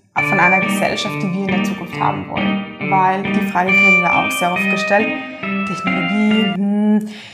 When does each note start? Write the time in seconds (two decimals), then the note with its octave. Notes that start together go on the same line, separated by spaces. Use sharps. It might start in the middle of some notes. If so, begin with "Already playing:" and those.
0.18 D3 D5
0.62 G3 A#3 D#4
1.06 D3
1.49 G3 A#3 D#4
1.93 D3
2.37 G3 A#3 D#4
2.81 D3
3.25 G3 A#3 D#4
3.68 G3 D5
4.13 C4 D#4
4.56 G3 D#5
5.00 C4 D#4
5.43 G3 E5
5.87 C4 D#4 F5
6.31 G3 F5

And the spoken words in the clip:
von einer Gesellschaft, die wir in der Zukunft haben wollen. Weil die Frage kriegen wir auch sehr oft gestellt. Technologie, hm,